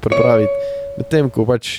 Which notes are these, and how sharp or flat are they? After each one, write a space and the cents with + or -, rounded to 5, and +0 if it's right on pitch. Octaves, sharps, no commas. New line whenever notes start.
C#5 +20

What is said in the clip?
pripraviti. Medtem ko pač